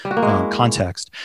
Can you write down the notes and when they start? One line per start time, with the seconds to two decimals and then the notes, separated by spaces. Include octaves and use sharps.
0.05 G3
0.11 F#4
0.17 A#3
0.22 G#3
0.28 E4